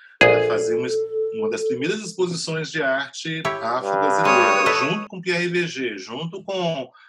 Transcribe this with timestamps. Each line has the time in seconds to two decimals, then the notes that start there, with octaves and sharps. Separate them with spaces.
0.21 A#1 G#4 A4
3.45 E4 G4 C#5
3.80 G2
4.25 G#3 C#5 D#6
4.66 A4 B4 D#5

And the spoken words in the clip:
Para fazer uma, uma das primeiras exposições de arte afro-brasileira, junto com Pierre VG, junto com,